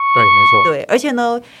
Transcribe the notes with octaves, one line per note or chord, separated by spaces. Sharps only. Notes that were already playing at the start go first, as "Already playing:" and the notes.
Already playing: C#6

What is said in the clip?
对，没错。对，而且呢，